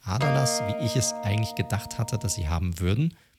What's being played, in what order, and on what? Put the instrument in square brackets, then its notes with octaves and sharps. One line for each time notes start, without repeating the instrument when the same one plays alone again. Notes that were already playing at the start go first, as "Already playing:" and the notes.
[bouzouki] A#3 D#4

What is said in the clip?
Aderlass, wie ich es eigentlich gedacht hatte, dass sie haben würden,